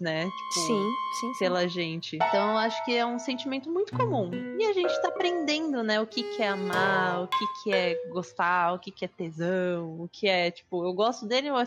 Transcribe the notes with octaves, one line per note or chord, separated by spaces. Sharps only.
C6 C#6
E5 F#5 A5 A#5
B2
B3
B4 C#5 D#5 F#5
G#4 F5
G#4
B2 D#3 C#5 B5
C6
B4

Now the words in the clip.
né? Tipo, Sim, sim, sim. pela gente. Então eu acho que é um sentimento muito comum. E a gente tá aprendendo, né, o que que é amar, o que que é gostar, o que que é tesão, o que é, tipo, eu gosto dele ou é